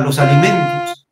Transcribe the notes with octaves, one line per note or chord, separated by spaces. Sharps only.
F4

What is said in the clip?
los alimentos,